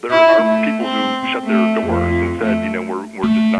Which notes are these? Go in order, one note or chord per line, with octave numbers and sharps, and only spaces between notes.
E4
A3
C4
A3
F2
A3
A3